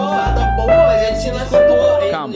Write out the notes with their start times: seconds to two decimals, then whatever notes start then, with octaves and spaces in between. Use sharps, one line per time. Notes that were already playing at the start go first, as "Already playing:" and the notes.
Already playing: G3 G5
0.12 G5
0.26 A#1
0.41 G5
0.68 G1 E5
1.11 G1
1.54 F2 D5
1.82 D5